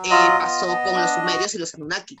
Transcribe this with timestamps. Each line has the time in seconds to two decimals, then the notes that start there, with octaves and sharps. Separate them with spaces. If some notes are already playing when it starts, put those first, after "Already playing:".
Already playing: F#3
0.10 F4 D#5
0.39 B3
0.68 B3
0.96 D4
1.25 F#4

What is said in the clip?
eh, pasó con los sumerios y los Anunnaki.